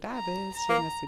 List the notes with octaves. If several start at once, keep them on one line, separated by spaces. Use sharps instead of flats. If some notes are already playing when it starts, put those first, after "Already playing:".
A#5
A#5
A#3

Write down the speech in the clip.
da bist, schön, dass du